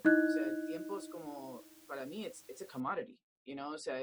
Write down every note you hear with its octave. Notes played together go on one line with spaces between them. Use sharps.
D#4 E4 D#5 F#6 G#6